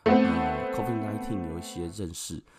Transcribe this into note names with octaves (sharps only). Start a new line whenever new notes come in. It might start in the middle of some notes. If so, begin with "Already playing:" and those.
A3 B3 C4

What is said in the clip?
呃 COVID-19 有一些认识